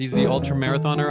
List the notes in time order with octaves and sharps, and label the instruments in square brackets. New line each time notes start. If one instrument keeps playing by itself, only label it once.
[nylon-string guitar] E3 G#3 G#4
[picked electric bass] E3 G3 [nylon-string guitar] D#5
[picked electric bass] E2 C#3
[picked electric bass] D#3 [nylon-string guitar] A4
[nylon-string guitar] F4 F#5